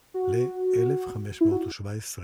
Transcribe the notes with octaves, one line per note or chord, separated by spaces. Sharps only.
F#4
E4
F#4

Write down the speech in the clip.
ל-1517.